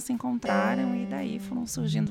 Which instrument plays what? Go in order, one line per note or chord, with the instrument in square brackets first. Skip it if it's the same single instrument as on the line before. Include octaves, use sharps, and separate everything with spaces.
[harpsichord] G3 [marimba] C5 C#5 F5
[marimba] D#3